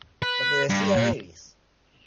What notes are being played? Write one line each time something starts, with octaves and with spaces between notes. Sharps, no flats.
B4
G2
A#2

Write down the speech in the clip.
Lo que decía Davis.